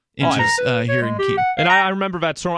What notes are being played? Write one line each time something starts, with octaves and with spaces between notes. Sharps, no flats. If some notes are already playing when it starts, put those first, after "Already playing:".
C#4
A#5
B4
C#5
G#3
G4
F#5
F5
A#5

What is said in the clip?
Oh, I- inches uh, here in Keene. And I, I remember that storm.